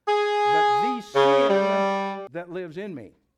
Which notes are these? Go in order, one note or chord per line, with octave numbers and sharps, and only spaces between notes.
G#4
C#3
G3